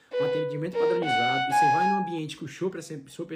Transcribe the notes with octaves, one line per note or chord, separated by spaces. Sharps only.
B4
A#4
F#5
G#5